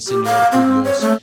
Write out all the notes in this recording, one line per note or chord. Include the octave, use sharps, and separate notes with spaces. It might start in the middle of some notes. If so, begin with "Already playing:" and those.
G4
F5
C4
C#5
A3